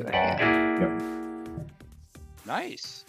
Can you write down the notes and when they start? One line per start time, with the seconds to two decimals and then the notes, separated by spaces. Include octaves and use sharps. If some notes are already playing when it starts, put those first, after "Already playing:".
0.13 F#2 B4 D5 F#5 G5
0.38 A#3 E4 F#4 G#4 D5 E5